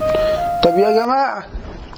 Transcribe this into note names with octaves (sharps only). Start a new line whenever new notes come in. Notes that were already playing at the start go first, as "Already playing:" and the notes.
Already playing: D#5
F5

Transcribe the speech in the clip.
طب يا جماعة